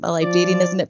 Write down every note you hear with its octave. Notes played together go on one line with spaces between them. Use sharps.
F3 D5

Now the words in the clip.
a librarian, isn't it?